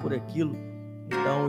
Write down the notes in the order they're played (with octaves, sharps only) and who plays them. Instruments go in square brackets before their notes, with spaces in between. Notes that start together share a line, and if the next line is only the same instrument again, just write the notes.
[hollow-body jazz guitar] A2
[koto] A#3 F4 A#4 [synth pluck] F#4 C5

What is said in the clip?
por aquilo, então